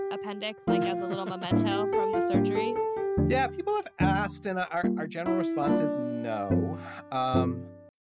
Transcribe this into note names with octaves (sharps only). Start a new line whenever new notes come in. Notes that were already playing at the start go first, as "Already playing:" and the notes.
Already playing: G4
F3 A3 E4 F4 A#4
A2 G3 A#3 D4 E4
G4
A4
F4
A2 G3 A#3 D4 G4
A4
A4
G4
E2 D3 F3 A3 D4
E2 D3 F3 A3 D4
G3 A#3 F4
E4
E4
G3 A#3 D4 F4
G2 F3 C4 F4 A4
G2 F3 C4 F4 A4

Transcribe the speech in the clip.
appendix like as a little memento from the surgery? Yeah, people have asked, and our, our general response is no. Um,